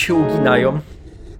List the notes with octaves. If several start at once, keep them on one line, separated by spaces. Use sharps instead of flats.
F#3 A3 D#4 G#4